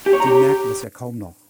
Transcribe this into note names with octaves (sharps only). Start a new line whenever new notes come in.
G4
C#5
A#5
G4